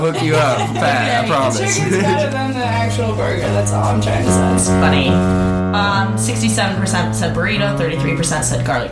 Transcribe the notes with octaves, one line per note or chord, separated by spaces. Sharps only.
B2
A2
A2
G#2
G#2
F#2
F#2
F#2
A2
A2
C#3
C#3
B2